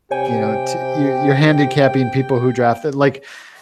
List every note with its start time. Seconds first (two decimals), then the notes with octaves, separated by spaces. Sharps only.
0.11 C3 G4 C#5 G5 G#5